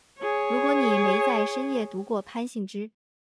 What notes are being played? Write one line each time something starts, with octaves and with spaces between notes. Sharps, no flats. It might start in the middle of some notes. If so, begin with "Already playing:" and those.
G#4 C#5